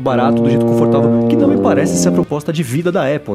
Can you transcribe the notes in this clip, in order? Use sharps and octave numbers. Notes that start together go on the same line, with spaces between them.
A#2
A#2
G2
F2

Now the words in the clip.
barato, do jeito confortável, que não me parece ser a proposta de vida da Apple,